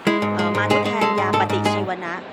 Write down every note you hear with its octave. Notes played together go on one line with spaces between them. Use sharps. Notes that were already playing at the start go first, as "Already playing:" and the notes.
G#3 E4
G#2
G#3
G#2
G#3 G#4
G#3
G#3 A4
G#2
G#2 A4
G#2
G#3 G#4